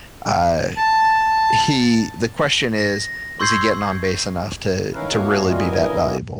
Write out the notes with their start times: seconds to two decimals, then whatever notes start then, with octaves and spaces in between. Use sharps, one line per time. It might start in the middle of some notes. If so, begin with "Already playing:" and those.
0.77 A5
2.78 A#6
3.40 C6 C#6 E6 G6 G#6 C7
4.94 D#3 C#4 E4 A#4 B4 F5
5.11 A3 A#3 F#4 G#4 C#5 F5
5.48 G3 F4 F#4 D#5
5.60 G2 C#3 E4 A#4 D#5 G#5
6.05 A#3 F#4